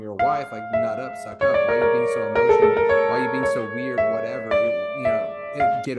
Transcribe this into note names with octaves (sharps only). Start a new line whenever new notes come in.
F5
E5
C#5
D5
A#4
A#4
A#4
A4
A4
A#4
C#5
C#5
E5
D5
E5
F5